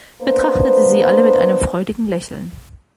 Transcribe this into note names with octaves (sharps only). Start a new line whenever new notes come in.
A#3 B3 D4 B4 C5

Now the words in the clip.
betrachtete sie alle mit einem freudigen Lächeln.